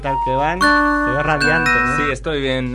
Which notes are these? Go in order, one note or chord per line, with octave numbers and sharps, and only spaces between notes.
A#5
D4 C#6 F#6 A6
B3 F#6 G6 E7
E6 A#6 D#7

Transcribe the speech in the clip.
tal que van? Te veo radiante, ¿eh? Sí, estoy bien.